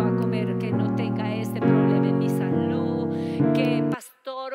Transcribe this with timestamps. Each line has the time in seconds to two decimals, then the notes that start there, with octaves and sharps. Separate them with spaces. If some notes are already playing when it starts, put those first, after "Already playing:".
Already playing: B2 F#3 A#3
0.72 A#2 G3 C#4
1.61 C#3 F#3 A#3 C#4
2.50 G2 E3 A#3
3.40 D3 A#3 E4